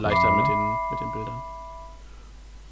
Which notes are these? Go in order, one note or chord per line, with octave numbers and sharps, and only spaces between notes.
E5 B5 D6 C7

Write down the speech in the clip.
leichter mit den, mit den Bildern.